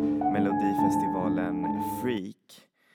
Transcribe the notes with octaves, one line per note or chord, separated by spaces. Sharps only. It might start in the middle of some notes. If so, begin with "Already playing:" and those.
Already playing: D2
F#5
D2
G#5
D2 A5
D2
G#2 A5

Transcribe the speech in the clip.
Melodifestivalen freak